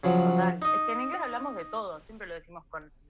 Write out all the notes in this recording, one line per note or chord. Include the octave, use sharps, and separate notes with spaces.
C#3 F3 F#3
D#4 D#5